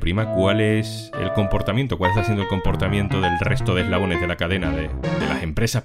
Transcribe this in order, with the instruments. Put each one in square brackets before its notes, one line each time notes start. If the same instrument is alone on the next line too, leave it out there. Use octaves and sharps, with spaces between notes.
[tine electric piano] A2 [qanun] B3 E4
[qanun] C#3 A3 B3 [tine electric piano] D5
[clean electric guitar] A#5
F4
A#4
D#2
C#2
C#3
G#5
C3
A#2
A#3
G#4
F4
[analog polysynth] F2
B1 C#4
C2
D#3 F3 A#4 C#5
G3 A3 C4 A5 G#6